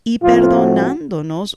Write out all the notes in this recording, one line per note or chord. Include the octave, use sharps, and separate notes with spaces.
A2 F3 A3 C4 F4
F#4